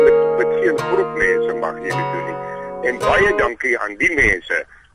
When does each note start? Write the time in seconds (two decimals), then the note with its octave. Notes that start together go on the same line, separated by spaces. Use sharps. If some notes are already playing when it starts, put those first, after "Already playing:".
Already playing: D#3 A#3 C#4 G#4
0.78 D#3 A#3 F4
1.90 C#3 F#3 B3
3.01 G#3 D#4 G#4 B4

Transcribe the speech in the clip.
Met met geen groep mense mag jy dit doen nie. En baie dankie aan die mense